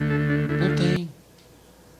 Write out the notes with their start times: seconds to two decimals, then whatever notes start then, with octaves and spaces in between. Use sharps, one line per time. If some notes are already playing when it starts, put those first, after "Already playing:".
Already playing: D2 D3 A3
0.10 A4
0.30 D4
0.49 D2 D3 A3 E4
0.60 G4
0.68 F4